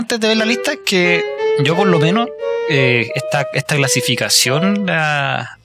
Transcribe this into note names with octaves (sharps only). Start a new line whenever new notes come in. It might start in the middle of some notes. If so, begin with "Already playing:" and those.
G4 B4
G#4 C5
C5
C#5
A4
A4 D#5
D5
A#4 C#5
C#5
D#5
B4
B4 E5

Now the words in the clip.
antes de ver la lista, que yo por lo menos eh, esta, esta clasificación la,